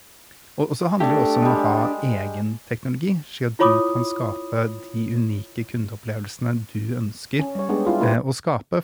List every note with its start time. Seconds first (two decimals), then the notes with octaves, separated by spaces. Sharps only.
1.00 A3 D4 G4
1.42 G3 G#3
3.59 E4 F4 C#5 B5 D6 D#6
7.39 C#4
7.55 G3 C#5
7.69 G#3 B3 D4 G4 G#4
7.85 E4 F4 G4
8.00 A#3 E4 G4 B4 C5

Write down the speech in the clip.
og, og så handler det også om å ha egen teknologi, slik at du kan skape de unike kundeopplevelsene du ønsker eh, å skape.